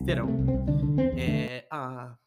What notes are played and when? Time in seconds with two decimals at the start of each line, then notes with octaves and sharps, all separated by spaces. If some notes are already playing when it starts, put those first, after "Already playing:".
Already playing: C2
0.08 C3 E3
0.23 C3 A3
0.39 C2
0.48 C4
0.53 C2
0.67 D3 D4
0.82 D3
0.97 E2 C4
1.12 E2
1.27 D3 A3